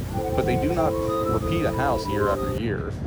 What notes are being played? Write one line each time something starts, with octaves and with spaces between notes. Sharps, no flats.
E4 A4 C5 G5
F#5
G5
F#5
F#5
E4 A4 C5 G5
C#6
D#6
E6
E4 A4 C5 D#6
B5
D4 G4 C5 B5
C6
D#6